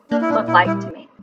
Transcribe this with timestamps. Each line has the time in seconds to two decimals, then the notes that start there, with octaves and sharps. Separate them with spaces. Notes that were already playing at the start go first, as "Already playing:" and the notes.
0.11 A#3 D4
0.22 E4
0.30 A#2 D4
0.48 A#2 E4
0.66 G3 E4